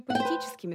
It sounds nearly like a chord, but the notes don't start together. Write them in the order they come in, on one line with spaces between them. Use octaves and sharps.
F#5 G5 C5 B4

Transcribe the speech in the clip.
политическими